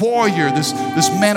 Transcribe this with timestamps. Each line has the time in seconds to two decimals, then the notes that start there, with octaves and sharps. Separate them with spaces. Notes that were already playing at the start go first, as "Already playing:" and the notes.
0.14 D3
0.19 C3 E3 G4
0.39 B2 D3
0.59 A2 C3
0.79 B2 G4